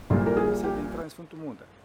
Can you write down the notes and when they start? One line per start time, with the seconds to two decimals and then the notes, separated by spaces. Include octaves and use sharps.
0.10 A#1 A#2 G3 A#3 F4
0.26 A#4
0.37 G#4
0.64 G4